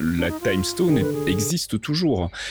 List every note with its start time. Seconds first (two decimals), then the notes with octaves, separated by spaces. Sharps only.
0.16 D4
0.28 D#4
0.40 F4
0.88 D#3 G#4
1.01 D3 B4
1.13 D3 G#4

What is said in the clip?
la Time Stone est- existe toujours